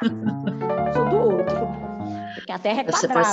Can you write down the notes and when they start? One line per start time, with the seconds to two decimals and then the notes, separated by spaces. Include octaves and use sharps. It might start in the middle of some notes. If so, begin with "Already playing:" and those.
0.09 A2
0.26 C#3
0.43 A3
0.61 F#3 A4
0.69 D5
0.78 D2 F5
0.86 D5
0.95 D3 B4
1.07 F5
1.13 A3
1.30 F#3 D5
1.39 C#5
1.47 D2 D5
1.56 F5
1.64 G#3
1.83 G#3
2.00 G#2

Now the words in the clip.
eu sou do outro. Porque a Terra é você quadrada.